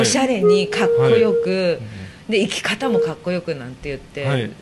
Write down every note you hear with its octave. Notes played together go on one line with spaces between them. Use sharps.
B3
G#4
A#4
A#4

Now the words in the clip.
おしゃれにかっこよく、で生き方もかっこよくなんて言って、はい。